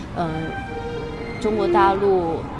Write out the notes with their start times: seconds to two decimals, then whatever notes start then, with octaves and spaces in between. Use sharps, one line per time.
0.17 G5
0.62 A#4
1.08 C7
1.46 F4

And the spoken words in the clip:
嗯。中国大陆